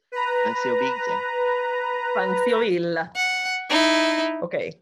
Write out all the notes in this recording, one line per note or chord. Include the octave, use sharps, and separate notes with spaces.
B4 A#5
F#5
D#4 E4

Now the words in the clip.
Pancio Villa. Pancio Villa. Ok,